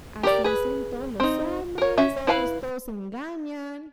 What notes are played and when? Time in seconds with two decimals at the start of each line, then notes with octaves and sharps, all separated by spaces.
0.23 G4 A#4 D5
0.44 G#4 B4
1.20 C4 D#4
1.78 A#4 C#5
1.98 C#4 E5
2.27 E4 B4 F5 A5 B5